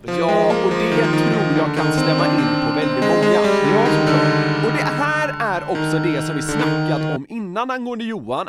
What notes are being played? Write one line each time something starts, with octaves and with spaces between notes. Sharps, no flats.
F3
G#3
A#3
F3
D#3
F3
D#3
D#3
D3
D#3
C4
D4
C4
C4
G#3
G#3
G3
D3
D#3
D3
D#3
D3
D#3
D#3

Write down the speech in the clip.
Liksom. Ja, och det tror jag kan stämma in på väldigt många. Ja, såklart. Och det här är också det som vi snackat om innan angående Johan.